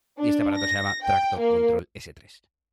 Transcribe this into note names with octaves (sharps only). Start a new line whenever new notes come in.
D4
A#6
G5
A#3